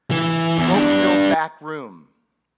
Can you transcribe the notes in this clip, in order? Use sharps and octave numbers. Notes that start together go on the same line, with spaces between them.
E3
E2 E3
G3 D4